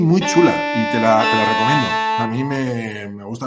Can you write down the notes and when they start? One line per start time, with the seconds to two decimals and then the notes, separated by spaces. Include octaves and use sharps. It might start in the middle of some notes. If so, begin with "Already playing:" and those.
0.21 D4
1.17 A3 A4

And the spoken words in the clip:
muy chula y te la, te la recomiendo. A mí me, me gusta.